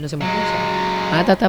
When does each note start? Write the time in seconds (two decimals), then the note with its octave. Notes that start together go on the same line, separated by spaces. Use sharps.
0.21 F#3 G#3